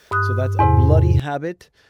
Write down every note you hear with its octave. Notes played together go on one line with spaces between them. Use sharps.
G2 D#6 F#6
E2 G#2 C3